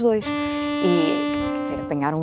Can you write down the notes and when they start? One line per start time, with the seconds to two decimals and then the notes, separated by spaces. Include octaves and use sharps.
0.22 D4
1.40 C4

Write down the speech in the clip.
dois. E, quer dizer, apanharam